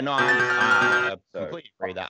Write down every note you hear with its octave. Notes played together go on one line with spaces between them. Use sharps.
B2 G6
A6
B2 G6
F6
B3 G6
F6
B2 G6
G6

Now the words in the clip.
No, I understand. I, I, I So, completely agree that.